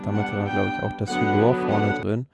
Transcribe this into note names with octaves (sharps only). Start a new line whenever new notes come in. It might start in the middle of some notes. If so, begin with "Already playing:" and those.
Already playing: G3 B3 D4
F#5
G5
D3 F#3 B3 D4 F#5
F#5